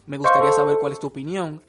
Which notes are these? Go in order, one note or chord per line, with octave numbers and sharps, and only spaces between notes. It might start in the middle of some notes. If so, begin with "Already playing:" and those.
C5 D#5 F5 C6 C#6
A4